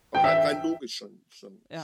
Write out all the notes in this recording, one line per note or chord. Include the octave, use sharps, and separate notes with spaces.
G5
E5